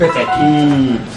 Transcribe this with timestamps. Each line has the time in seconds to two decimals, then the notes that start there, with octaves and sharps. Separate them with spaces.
0.03 B5
0.09 E6
0.16 F6
0.22 C6
0.28 F#5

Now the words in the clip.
E.